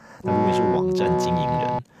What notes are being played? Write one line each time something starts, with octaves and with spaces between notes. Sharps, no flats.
B2 F#3
B2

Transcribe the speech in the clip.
那如果你是网站经营人，